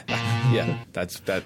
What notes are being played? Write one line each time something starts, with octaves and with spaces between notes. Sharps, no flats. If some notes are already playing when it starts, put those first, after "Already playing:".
A#2